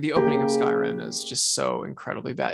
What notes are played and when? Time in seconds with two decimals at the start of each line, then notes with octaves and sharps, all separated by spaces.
0.16 C#3 A#3 G4